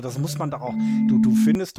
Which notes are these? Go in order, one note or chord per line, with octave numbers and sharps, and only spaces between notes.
D3
D3
D3
A3
C4
A3
C4